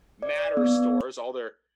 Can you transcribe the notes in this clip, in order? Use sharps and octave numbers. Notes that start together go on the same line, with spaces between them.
D5
B3